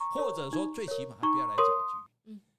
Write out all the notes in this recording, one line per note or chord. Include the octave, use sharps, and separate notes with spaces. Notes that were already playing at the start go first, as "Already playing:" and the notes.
Already playing: A#5 C#6
A#4 C#5
D#4
A#4 C#5
D#4 A#5 C#6
A#4 C#5 C6 D#6